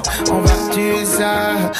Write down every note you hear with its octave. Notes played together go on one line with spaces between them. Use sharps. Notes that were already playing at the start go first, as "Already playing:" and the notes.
G#3 E4
G#3
D#4
D#4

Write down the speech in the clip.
On va tuer ça,